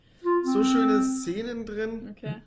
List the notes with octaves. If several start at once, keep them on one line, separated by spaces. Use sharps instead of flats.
F4
C4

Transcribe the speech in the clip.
so schöne Szenen drin, okay.